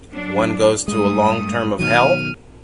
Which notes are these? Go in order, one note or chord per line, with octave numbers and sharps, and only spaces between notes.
F#3 D4
G2 G#3 A3 D#6
B2 D#3 F#3 F6 D#7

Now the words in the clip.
One goes to a long term of hell,